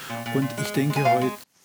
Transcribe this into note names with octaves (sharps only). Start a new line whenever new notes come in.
A#2
A#2
A#2
G#3
A#2
G#3
G#5
A#2 F5
G#3